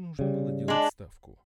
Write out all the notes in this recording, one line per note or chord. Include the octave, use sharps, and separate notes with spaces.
C#3 G3
G#3 D4